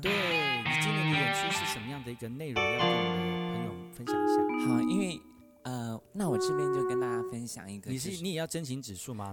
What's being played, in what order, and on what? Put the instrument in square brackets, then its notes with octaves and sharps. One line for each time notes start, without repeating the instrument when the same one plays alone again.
[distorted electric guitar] F3 E4
G#4
D#3
G3
G3 A5
[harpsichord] F#4 A4 D5
F3 A#3 D4 F#5 C6 C#6
[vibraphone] D#4 F4 G#4 G#5
B3 D#4
[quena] F#4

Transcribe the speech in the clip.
对，你今年的演出是什么样的一个内容？要不要跟我们的朋友分享一下？好，因为呃，那我这边就跟大家分享一个，你是你也要真情指数吗？